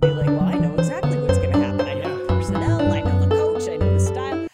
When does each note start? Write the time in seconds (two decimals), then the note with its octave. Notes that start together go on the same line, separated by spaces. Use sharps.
0.02 D3 B4
0.21 D3
0.27 D4
0.41 F#3
0.53 D4
0.59 E3
0.78 E3 C5
1.03 D3 B3
1.28 F#2 C5
1.43 F#2
1.54 G2 D4
1.79 C5
2.04 F#4
2.29 F#2 E3
2.48 G2
2.55 E3
2.67 A2
2.79 D4
2.86 G2
3.05 F#2 B3
3.31 A4
3.55 B3
3.81 F#2 G3
4.06 A4
4.32 E4